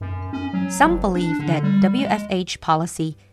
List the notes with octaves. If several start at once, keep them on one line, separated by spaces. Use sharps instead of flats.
F#2
C#4
F#3
F#1
D4
D3
G3
G#3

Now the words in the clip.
Some believe that WFH policy